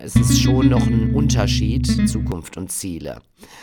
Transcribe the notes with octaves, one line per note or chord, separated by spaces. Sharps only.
C#2 B2 A3
C#4
C#4
C#4
A3
A3
G#3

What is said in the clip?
Es ist schon noch ein Unterschied, Zukunft und Ziele.